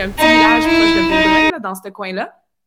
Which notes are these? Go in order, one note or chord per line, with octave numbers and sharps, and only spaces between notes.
D#4
E4
D#4